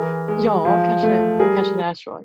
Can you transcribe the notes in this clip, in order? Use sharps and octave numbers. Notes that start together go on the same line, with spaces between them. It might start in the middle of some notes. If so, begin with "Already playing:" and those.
Already playing: E3 G#4 A#4
G#3
F3
A3
G3 G#4 A#4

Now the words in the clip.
Ja, kanske, kanske det är så.